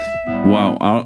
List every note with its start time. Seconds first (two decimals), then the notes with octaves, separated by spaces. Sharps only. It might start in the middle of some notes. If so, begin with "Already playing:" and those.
Already playing: E5
0.26 A2 G3 B3